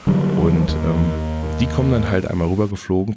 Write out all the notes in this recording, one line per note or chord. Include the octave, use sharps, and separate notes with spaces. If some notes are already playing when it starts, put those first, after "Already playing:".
D3 F#3 G3
D#2